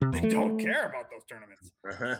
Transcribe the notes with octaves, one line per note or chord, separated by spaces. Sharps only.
C3
E2
A3